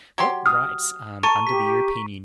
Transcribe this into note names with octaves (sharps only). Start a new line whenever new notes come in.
F#3 G4 C6
D#6 F6
A4 A#5 C#6 D#7
G4 B6